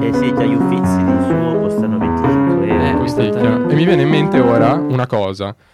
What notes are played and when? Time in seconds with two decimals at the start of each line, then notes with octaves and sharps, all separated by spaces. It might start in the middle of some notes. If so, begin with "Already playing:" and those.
Already playing: C#3
0.14 B3
0.37 C#3
0.60 F#3
0.84 F#2
1.08 C4
1.30 E3
1.54 G#3
1.78 A2
2.01 E2
2.24 C#3
2.47 F3
2.70 E2
2.93 D4
3.17 G#3
3.40 B3
3.64 F3
3.87 F4
4.11 G3
4.34 C4
4.58 D3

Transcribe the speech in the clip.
Eh sì, già gli uffizi di suo costano 25 Eh, euro. Esattamente. E mi viene in mente ora una cosa,